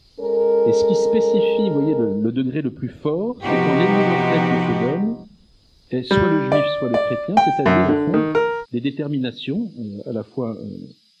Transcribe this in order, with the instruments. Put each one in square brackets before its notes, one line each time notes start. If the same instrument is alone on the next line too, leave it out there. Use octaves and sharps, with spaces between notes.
[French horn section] G#3 C#4 A4 A#4
[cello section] C3 F3 B3 D#4 F#4 G4
[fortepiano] G3
D5
D5
G5
F#2
D3
D#3
A#4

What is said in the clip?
Et ce qui spécifie, vous voyez, le degré le plus fort, c'est quand l'ennemi mortel qu'on se donne est soit le juif, soit le chrétien, c'est-à-dire, au fond, des déterminations, euh, à la fois,